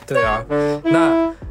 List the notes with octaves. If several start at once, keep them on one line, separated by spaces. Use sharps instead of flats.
C#5
D3
E4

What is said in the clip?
对啊，那